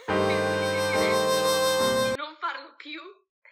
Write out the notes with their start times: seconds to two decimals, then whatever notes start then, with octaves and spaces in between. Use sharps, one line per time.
0.08 G2 D#3 A3 D#4 G4 C5
0.93 G2 D#3 A3 D#4 G4
1.79 C2 A#2 G3 C4